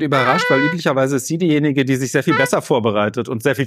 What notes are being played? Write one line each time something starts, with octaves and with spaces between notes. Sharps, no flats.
A4
B4
G4
A4
B4
A4
B4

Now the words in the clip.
überrascht, weil üblicherweise ist sie diejenige, die sich sehr viel besser vorbereitet und sehr viel